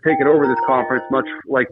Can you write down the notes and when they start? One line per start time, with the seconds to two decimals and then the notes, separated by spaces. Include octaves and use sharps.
0.09 D#4 G5
0.27 A#4
0.44 F4 A#5
0.56 A#5
0.63 C5 G5
0.79 F4 D#5
0.97 C5
1.14 D#4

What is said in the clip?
taken over this conference, much like